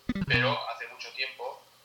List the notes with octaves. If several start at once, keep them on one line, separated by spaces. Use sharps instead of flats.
B3
G3
F3
C#3
B2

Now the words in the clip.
pero hace mucho tiempo,